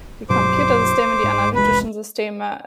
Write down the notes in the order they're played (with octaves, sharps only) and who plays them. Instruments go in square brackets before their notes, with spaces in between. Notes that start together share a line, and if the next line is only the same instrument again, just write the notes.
[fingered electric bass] G2 B2 F#3 [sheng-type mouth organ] C5 D6
[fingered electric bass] G#2
[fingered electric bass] E1 C2 G#3 [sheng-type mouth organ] B4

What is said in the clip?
die Computersysteme, die analytischen Systeme.